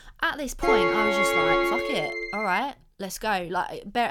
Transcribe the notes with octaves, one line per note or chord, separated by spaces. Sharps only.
C#4 F4 A4 C#5 C7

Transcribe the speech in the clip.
at this point, I was just like, "Fuck it, all right, let's go." Like,